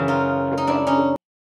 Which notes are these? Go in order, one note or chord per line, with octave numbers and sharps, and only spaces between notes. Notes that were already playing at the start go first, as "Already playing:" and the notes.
Already playing: F#2 C#3 E3
D#4 F4
D#4
D4 E4
C#4 D#4